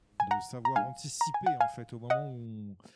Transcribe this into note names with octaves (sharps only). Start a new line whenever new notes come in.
G#5
F#5 A#5
A#5
F5 G#5
A#5
G#5
F#5
F5 G#5
D#5 F#5